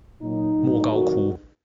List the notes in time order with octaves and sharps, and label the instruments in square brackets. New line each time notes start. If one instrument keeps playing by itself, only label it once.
[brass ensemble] A#2 F#3 D#4
A2 F#3
C3 D#3 F#3 F#4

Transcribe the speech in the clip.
莫高窟